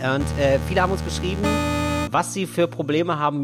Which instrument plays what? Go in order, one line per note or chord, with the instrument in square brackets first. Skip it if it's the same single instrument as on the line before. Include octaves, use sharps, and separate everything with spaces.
[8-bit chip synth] D#2
E2 D4 D#6